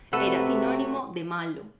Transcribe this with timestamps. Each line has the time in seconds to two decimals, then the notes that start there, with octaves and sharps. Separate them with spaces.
0.13 C3 A3 F#4 A4 B4 F#5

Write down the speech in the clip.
era sinónimo de malo.